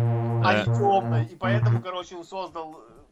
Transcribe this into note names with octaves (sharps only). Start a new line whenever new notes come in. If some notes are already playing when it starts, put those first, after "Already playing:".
Already playing: A#2
A#2
A#2
A#2